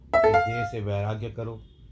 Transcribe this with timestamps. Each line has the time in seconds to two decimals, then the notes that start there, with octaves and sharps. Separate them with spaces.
0.14 E5
0.24 A4
0.34 F5